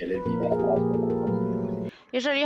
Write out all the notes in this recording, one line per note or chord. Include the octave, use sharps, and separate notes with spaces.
B4
A#2 F3 A#3 A#4
A#4
G#4
G4
A#2 F3 A#3 G#4
A4
A#4
A#2 F#3 A3 B4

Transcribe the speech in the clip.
gjelder bivirkninger. Jeżeli